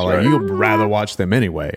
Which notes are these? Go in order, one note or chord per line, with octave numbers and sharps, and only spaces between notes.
E4
G4
F#4
E4